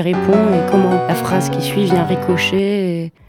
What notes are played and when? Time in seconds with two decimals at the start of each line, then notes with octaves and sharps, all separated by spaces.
0.13 F#2 G4
0.33 F#3 E5
0.52 B3 F#5
0.72 B2 G5
0.91 B2 F#5
1.11 A#3 F#5
1.31 C#3 G5
1.50 B3
1.70 C#3
1.90 G2 F#5
2.09 B3
2.29 G2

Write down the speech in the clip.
répond et comment la phrase qui suit vient ricocher.